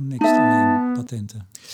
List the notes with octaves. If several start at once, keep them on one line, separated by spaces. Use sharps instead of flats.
B3 D#4 E5 A5